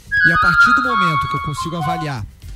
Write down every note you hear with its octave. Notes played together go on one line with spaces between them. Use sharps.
G#6
F#6
D#6
F6
F6
D#6
C#6
C6
F#5